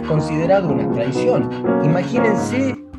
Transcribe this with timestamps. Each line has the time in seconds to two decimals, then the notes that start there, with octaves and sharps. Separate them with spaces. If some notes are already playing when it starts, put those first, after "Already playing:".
Already playing: D#2
0.16 D#3 A#3 D#4
0.41 C#2
0.65 C#3 F3 G#3
0.90 B2
1.15 F#3 B3 D#4
1.39 B2
1.64 F#3 A#3 C#4
1.89 C#3
2.13 F3 A#3 C#4
2.38 G#2